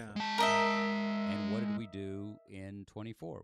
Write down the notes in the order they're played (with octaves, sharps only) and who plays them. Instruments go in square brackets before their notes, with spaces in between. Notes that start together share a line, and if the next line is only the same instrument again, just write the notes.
[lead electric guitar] G#3 A5
[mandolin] A#4 D#5 E5